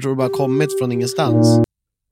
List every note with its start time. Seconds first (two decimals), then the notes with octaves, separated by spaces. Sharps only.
0.21 G4
1.26 A#2 D#4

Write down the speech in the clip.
Tror du bara kommit från ingenstans?